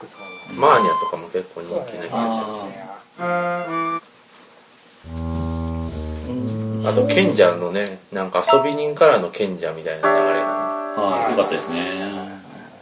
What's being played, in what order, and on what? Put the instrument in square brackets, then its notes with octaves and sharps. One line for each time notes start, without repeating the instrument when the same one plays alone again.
[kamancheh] D6
C6
[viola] F3 F5
E3 D6
[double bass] E2
D#2
A2
[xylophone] E5 A#5 E6
[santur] D4 G4 C#5 E5